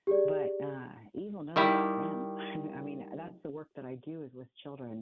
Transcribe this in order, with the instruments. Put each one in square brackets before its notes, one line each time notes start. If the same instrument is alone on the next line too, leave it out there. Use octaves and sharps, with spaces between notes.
[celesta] G4 G#4 D5
[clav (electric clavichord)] D#3 G3 E4 G4